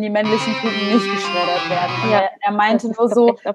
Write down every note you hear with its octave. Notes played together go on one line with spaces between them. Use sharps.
C#3
C4
G3
F4
G4
E3
C2
B2